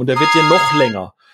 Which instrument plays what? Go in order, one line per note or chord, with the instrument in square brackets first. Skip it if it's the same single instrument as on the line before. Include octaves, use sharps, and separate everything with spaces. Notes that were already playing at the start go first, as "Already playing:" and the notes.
[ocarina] A#5 [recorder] D#6 [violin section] F6 G#6 C7